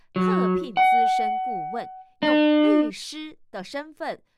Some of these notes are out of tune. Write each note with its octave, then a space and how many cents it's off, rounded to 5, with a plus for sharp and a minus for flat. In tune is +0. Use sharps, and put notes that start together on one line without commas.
F#3 -10
F#5 +20
D4 +45